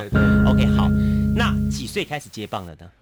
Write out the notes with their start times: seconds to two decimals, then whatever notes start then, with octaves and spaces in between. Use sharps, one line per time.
0.12 A#1 F2 C#3 G#3 F6